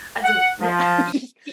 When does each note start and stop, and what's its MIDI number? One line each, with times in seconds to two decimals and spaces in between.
0.23 0.48 78
0.61 1.10 53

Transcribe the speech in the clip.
Also ne, ich,